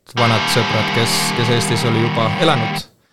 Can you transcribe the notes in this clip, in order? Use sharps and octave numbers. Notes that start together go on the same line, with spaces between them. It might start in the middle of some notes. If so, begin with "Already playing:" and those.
D#2 G3